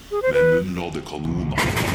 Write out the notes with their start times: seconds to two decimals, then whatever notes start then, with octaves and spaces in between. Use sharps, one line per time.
0.11 G#4
0.22 C5
0.34 B4